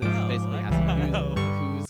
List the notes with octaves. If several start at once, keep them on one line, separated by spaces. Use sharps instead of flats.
G#2 F3 D6
C#2 C#3 E3 G3
G2 D3 G3 C#6